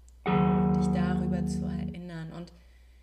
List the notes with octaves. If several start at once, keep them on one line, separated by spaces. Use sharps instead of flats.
D#2 F#3 G#4 F#5